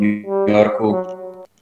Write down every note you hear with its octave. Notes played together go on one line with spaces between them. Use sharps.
G3
F#3